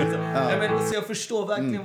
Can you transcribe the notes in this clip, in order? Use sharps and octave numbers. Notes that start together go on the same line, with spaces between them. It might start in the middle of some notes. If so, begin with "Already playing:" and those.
Already playing: A2 E3 A3
A2 E3 A3